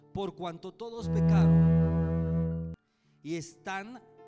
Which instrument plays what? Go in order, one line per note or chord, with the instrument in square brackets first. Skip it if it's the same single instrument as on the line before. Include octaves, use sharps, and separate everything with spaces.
[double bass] E2 E3